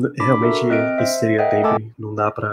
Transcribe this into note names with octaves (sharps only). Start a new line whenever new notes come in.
D4 B5 D6 B6
F#4 A4 A#4 E5
C4 D#5 F6 D7
C5 E5
A#4 D#5 E5 F#5 G5
A3 A4 G#5 A5 D6 E6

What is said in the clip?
realmente isso seria tempering, não dá pra.